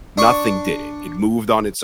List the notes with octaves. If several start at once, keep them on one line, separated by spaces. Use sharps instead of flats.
D4 C#6